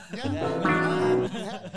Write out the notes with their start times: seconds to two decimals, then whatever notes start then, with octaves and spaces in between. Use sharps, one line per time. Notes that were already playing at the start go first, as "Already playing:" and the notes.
0.24 G2 C4 D4
0.41 A1 C3 F4 A4 B4 E6
0.64 E2 G#2 F#3 C#4 D4 F#4
0.99 B1 B2